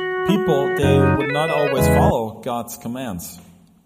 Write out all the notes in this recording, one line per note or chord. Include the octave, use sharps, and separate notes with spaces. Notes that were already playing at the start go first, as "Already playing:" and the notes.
Already playing: F#4
E4
F#4
F#2 C#3 F#3 D#4
A4
B4
E5
D#5
C#5
E2 C#3 E3 G#3 B4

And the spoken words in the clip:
people they would not always follow God's commands.